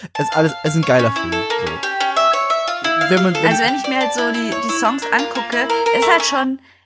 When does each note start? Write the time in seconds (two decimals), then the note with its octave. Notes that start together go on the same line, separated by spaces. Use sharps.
0.15 A5
0.32 F5
0.49 F5
0.66 F5
0.83 C#5
0.99 C#4
1.16 E4
1.32 A4
1.50 A#3
1.67 C#4
1.83 G4
2.00 C#4
2.16 E5
2.33 C#5
2.50 E5
2.68 F4
2.84 E4
3.01 F5
3.17 F5
3.35 A4
3.51 G4
3.68 G4
3.84 D5
4.01 A5
4.18 E4
4.34 E4
4.52 C#5
4.69 E4
4.85 D4
5.02 A#3
5.19 F4
5.35 A#3
5.52 E4
5.70 A#4
5.86 A#4
6.02 A3
6.20 C#4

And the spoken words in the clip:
Es ist alles, es ist ein geiler Film. So. Wenn man, wenn, Also wenn ich mir halt so die, die Songs angucke, ist halt schon,